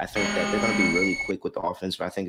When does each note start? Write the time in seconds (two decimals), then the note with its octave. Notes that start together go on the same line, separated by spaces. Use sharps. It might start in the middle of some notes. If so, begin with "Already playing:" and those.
0.17 G#3 G4 D#5 C#7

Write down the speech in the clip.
I think that they're going to be really quick with the offense, but I think